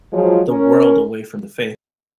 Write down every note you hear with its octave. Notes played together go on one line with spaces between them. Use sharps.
F3 F#3 G#3
C#4 A#4